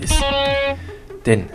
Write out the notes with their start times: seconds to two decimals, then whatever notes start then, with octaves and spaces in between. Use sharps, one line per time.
0.11 D#4
0.21 C#4
0.31 C#4